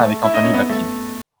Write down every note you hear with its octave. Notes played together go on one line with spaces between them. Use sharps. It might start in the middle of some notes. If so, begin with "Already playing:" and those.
Already playing: A3
E4
D#4
C#4
B3
A3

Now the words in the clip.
avec Anthony Babkin.